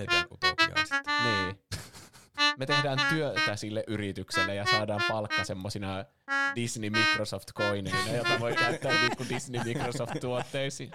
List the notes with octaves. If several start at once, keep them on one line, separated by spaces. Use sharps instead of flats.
F4
F#4
E4
D#4
C#4
D4
D4
D4
D4
C#4
D#4
E4
F#4
F4
D#4
C#4
D#4
F4
F#4
F4
E4
D#4